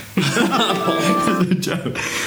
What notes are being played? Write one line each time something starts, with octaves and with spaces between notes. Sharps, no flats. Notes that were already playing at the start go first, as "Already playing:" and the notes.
E4
A4
G4
E4
D4
C4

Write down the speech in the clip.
As a joke.